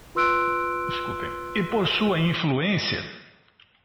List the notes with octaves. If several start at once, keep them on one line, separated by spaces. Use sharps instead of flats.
F4 B4 C6 E6 F#6 D7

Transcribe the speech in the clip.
desculpem, e por sua influência,